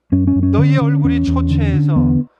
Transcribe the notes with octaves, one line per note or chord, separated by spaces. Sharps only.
F#2 C#4
C#4
F#2
C#4
D3
D3
E2 C#4
E2
D3
D3
E2 B3